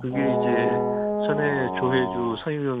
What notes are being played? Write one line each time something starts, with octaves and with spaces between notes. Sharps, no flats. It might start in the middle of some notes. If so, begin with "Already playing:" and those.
B2 G#3
F#2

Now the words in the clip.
그게 이제 전에 조혜주 상임위원